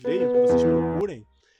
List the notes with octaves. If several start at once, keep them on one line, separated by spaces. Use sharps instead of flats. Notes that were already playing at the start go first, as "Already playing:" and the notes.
B3
B3
B3
E2
E3
B3